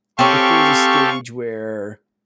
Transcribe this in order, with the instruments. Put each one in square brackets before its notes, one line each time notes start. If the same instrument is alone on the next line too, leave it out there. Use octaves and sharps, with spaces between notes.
[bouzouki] C4 C#4 [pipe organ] G4 A4 [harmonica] F5 C#6